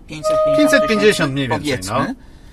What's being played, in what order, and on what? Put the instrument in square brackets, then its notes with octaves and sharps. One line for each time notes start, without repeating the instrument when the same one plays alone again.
[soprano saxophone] D#5